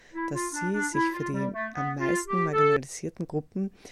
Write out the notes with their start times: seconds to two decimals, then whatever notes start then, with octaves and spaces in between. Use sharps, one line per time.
0.12 E4
0.33 F4
0.53 D4
0.72 D4
0.93 E4
1.12 F4
1.32 G3
1.53 A3
1.73 B3
1.99 F4
2.26 G4
2.52 A4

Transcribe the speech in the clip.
dass sie sich für die am meisten marginalisierten Gruppen